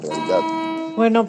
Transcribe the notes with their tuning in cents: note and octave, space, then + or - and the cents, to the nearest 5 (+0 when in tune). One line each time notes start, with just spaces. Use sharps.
E4 -35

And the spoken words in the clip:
realidad. Bueno,